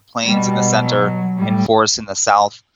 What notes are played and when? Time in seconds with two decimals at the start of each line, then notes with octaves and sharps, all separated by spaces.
0.25 B2 G3
0.81 F#3
1.36 A2 G3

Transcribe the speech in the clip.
plains in the center and forests in the south.